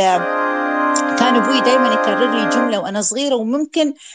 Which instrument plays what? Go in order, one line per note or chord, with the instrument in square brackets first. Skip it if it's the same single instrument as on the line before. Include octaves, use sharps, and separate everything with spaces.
[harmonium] C4 D4 F4 G#4 C5 D#5